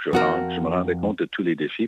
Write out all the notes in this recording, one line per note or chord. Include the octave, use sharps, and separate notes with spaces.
F2 F#4 A#4